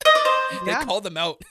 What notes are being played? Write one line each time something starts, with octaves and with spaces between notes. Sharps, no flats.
D#5
D5
C5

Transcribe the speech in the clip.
they yeah. called them out.